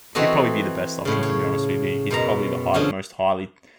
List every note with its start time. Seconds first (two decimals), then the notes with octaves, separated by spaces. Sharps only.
0.15 E3 C4 F#4 A4 D#5
1.05 A2 C#3
1.23 C#5
2.11 F#2 B2 A#5
2.74 D3 F3 C#4 G#4